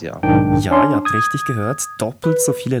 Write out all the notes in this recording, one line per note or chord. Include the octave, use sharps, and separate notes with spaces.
B1 G#2 D#3 D4 G5
C#4 D4 C6
D#6 G#6
B4